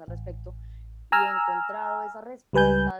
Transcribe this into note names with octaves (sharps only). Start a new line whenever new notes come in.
A1
G#5 A#5 E6 F6
C#2 G3 B4 G#5 G6